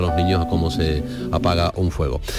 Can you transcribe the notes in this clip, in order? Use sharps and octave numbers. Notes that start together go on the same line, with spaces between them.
B3 D5 F#5
B3
C3
C3
B3
F#3
C3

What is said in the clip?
los niños a cómo se apaga un fuego.